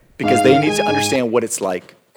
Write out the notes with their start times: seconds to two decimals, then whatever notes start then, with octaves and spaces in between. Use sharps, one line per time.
0.23 G#2 F5
0.45 D#3
0.66 G#3 G#5
0.88 G#2